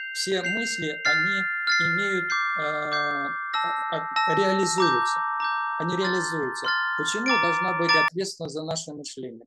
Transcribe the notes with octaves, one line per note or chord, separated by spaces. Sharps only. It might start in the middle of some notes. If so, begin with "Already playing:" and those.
Already playing: G6 C7 F7
G6 C7 F7
F6 A6 C7
F6 A6 C7
D6 G6 C7
D6 G6 C7
A5 E6 A#6
A5 E6 A#6
A#5 D6 G6
A#5 D6 G6
C6 F6 A6
C6 F6 A6
A#5 D6 A6 D7
A#5 D6 A6 D7